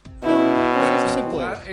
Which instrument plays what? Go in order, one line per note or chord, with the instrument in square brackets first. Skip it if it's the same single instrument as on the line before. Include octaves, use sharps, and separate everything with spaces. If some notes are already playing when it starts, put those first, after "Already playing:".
[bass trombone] B2 [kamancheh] E4
[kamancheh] C4 C#4
C4